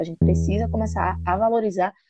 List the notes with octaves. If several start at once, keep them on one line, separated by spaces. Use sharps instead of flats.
E2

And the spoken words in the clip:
A gente precisa começar a valorizar